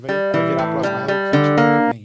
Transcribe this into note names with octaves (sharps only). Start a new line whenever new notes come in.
G3
E3
A2
G3
G3
D3
A#3